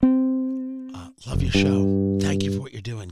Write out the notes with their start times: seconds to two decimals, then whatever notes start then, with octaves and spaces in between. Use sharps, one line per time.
0.03 C4
1.34 F1
1.55 G2